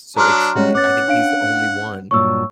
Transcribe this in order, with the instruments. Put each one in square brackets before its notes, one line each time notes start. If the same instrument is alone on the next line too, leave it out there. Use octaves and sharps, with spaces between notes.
[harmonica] F#3 D4 A5 [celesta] A#5 C6 F6
[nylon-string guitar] G3 G#3 C#4 [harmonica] F#4
[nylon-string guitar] B3 C#4 [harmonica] F#5 [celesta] D6 A6
[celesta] D4 F5 D7
[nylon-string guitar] G2 A#2 F#3 [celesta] C#6 E6